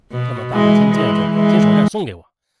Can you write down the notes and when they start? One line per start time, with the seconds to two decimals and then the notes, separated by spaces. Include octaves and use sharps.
0.11 B2
0.53 E3 G#3
0.93 E3 G#3
1.34 E3 G#3